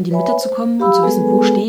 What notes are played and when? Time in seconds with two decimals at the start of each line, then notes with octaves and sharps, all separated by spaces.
0.11 B4 C#5 E5 G#5 B5
0.41 C5
0.80 G4 F5 B5 E6
1.03 G#3 B3 G#4 A4 B4 G#5